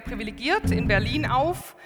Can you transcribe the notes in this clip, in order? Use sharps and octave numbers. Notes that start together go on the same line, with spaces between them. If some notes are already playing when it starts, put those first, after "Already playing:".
C#4
F2 D#3
A#2 E4
C#3